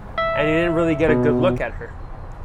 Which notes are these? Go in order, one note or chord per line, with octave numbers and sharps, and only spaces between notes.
E5
B2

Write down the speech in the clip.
And he didn't really get a good look at her.